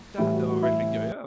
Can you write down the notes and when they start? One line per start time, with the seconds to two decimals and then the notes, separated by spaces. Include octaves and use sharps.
0.18 A2 E3 G3 E4
0.33 F#4
0.49 F#4
0.62 E4